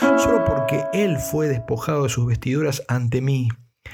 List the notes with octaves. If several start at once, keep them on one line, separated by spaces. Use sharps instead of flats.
C#4 E4